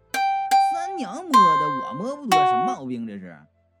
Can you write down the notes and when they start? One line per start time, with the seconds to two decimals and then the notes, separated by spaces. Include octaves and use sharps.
0.14 G5
0.51 G5
1.34 C5
2.32 F#4